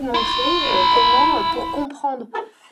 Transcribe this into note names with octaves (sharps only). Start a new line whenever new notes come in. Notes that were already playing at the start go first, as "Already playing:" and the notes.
E4 C6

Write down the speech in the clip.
de montrer euh, comment, pour comprendre